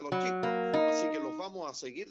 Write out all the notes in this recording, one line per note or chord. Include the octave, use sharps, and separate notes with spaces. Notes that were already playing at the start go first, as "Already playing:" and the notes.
F#3
A#3
D#4